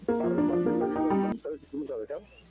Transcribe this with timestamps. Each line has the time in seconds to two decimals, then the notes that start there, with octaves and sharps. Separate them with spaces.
0.08 A#3
0.23 F3
0.38 D4
0.53 F3
0.66 A#3
0.81 G4
0.96 D#4
1.10 G3